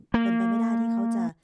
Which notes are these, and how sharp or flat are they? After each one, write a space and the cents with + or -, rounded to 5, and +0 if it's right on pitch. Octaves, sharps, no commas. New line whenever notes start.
A#3 -20